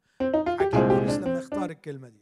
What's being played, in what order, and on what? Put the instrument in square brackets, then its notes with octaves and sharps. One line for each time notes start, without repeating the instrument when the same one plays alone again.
[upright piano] C4
D#4
F4
G4
C2 A#2 G#3 C4 G#4
G4
D4
C4
D4